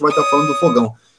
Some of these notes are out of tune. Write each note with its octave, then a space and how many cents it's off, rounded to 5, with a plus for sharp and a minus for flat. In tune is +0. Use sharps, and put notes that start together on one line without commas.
C#5 +20 D#6 +0